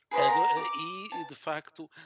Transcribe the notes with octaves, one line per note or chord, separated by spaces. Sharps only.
G#4 B4 C5 D#5
A#4 F#5 A#5
D6
A5